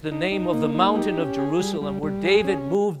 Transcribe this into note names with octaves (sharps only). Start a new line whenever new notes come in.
D#4
D#4
A#3
D#4
G4
C#4
G#4
G3
G3
G3
G#4
C#4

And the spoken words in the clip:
the name of the mountain of Jerusalem where David moved